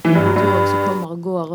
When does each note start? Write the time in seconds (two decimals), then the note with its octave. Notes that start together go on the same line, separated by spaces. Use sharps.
0.05 E3
0.15 G2
0.25 F#3
0.36 G2